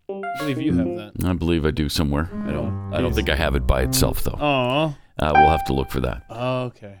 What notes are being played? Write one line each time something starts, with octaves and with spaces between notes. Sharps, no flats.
G3
F5
C#5
D#3
F2
F3
G#3
G2
C#2
B1
C3
G5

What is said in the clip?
I believe you have that. I believe I do somewhere. I don't. Oh, I don't think I have it by itself though. Oh. Uh, we'll have to look for that. Okay.